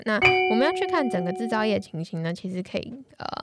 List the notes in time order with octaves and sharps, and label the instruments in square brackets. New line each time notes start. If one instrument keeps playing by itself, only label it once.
[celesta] F#4 F#5 F#7 [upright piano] C#7 D7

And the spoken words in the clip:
那我们要去看整个制造业情形呢，其实可以呃